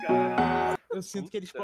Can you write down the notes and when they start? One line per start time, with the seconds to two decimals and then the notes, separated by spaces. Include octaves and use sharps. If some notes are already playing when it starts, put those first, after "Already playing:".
Already playing: G#5
0.09 B2 F#3
0.38 E2 F#5